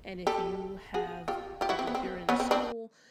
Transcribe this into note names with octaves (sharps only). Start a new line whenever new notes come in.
G4 A4
F#4 G#4
F4 G4
F4 G4
E4 F#4
C4
B3
C4
B3 C#4
C4
C4 D4